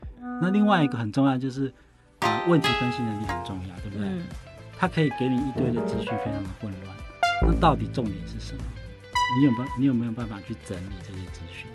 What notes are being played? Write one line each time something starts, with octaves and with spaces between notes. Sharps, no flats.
B3
D#4 F4 G4 A4 D#5
G#4 E5
A#3 F4
B6
G#5
E2 B2 D3 D#3 A3 A#3
F#3 G3 A3 G#4 A#4
B4 C#5 F5 F#5
C#2 C#4 D#5
F5
A1
B5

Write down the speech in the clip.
那另外一个很重要就是啊、问题分析能力很重要，对不对？嗯他可以给你一堆的资讯，非常的混乱。那到底重点是什么？你有办你有没有办法去整理这些资讯？